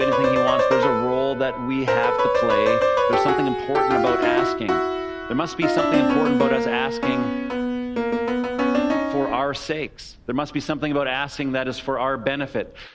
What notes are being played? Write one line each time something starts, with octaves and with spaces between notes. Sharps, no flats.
C5 D5
B4 C#5
C5 D5
C5 D5
C#5 D#5
C5 D5
A#4 C5
A4 B4
A#4 C5
A4 B4
B4 C#5
C5 D5
B4 C#5
C5 D5
C5 D5
B4 C#5
G4 A4
F#4 G#4
G4 A4
F4 G4
E4 F#4
D#4 F4
E4 F#4
E4 F#4
D#4 F4
D4 E4
C4 D4
B3 C#4
B3
A#3
B3 C#4
B3
A#3
A#3
B3
B3
B3 C#4
C4 D4
C#4 D#4